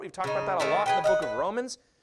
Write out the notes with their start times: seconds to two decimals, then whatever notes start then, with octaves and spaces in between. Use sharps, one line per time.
0.24 C#3 D#4
0.60 D#3 A3 E4
0.86 G#4 B4 G5
1.04 D#5 F5 F#5
1.22 B4